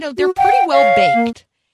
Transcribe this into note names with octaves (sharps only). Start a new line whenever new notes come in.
F#4
F#5 G5
C#5 F5
A#3